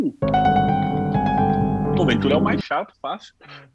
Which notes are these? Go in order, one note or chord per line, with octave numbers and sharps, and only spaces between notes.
G#1 C#5
F#5
G2 D3 F#5
F#5
G#1 G5
G2 D3
G#1 G#5
G#5
G2 D3 G5
G5
G#1
G2 D3
G2
E3 G#3 C4